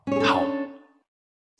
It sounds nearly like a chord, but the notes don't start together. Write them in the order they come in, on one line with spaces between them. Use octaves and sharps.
C#4 C#5 G#4 A4 D4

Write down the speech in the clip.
好。